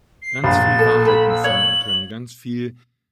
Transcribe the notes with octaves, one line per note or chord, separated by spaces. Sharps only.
C7
A#1 A6
A4
A4 B5
E6
C#5 F#7